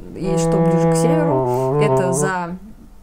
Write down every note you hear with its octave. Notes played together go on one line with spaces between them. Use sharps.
E3
C3
B2
C3
D3
C3
C3
D3